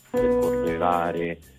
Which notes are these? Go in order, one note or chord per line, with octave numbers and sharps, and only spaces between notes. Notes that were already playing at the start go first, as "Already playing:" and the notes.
B3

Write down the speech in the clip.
per correlare